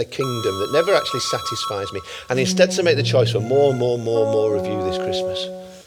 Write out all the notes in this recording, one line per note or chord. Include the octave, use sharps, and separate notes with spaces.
C#6 E6
F#3
A#2
F5
C#4
F#3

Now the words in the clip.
of kingdom that never actually satisfies me? And instead to make the choice for more, more, more, more of you this Christmas.